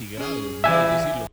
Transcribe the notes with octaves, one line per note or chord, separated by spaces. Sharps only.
C#4 G#4
E3 G3 E5 G#5